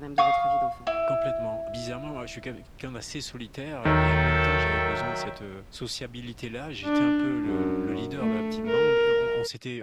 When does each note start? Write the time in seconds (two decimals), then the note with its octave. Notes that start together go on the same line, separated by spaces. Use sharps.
0.18 F5 C#6 D#6
0.87 E4
3.85 D#2 D#3 F#3 A4 A#4 E5 G5 G6
6.85 D4
7.45 F#2
8.18 A3
8.68 A#4